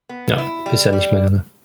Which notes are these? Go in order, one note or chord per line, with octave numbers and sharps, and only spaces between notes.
B3
E4
G3
G3